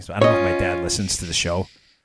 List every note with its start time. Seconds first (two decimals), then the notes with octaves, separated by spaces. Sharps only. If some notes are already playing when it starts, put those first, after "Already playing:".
0.21 C#4 F4 C#5 D#5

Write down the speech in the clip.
So I don't know if my dad listens to the show.